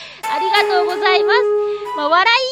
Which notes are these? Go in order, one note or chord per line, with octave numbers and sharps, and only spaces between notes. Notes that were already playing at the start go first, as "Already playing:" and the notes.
A5
G#4
G#4
B5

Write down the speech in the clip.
ありがとうございます。まあ、笑